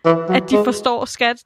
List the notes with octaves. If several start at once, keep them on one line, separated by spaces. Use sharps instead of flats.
E3
F#3
G#3